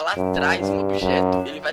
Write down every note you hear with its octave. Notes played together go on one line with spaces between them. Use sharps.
F#2
G2
F#2